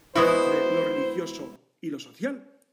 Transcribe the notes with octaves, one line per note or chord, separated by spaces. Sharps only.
G#3 B3 E4 F#4 C5